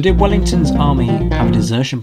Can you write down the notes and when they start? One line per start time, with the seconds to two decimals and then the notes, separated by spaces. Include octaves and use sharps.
0.08 A#1
0.18 D#3
0.30 A#1 F3
0.42 F3
0.52 C2 F3 A#3
0.64 G3 C4
0.75 C2 F3 A#3
0.86 F3
0.97 A#2 F3
1.08 D#3 G3
1.20 A#1 F3
1.31 D#3
1.42 G1 F3 A#3